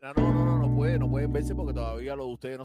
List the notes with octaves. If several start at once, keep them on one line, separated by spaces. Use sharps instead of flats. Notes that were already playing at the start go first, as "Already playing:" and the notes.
B1 B2 A3 D4